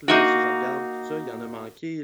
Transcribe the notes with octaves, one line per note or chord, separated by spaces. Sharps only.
A#3 D#4 F#4